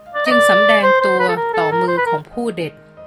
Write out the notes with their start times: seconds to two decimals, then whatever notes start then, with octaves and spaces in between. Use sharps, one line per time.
0.14 D5
0.26 D#5
0.31 D5
0.83 C5
1.01 C5
1.19 B4
1.28 A4
1.36 A#4
1.53 A4
1.71 A#4
1.88 C5
1.97 B4
2.06 A#4